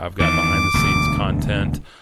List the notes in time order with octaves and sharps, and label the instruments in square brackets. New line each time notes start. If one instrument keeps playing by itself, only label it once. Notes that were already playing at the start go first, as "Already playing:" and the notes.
[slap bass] E2 D#3 [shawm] D6
[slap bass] E1 D2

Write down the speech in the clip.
I've got behind the scenes content.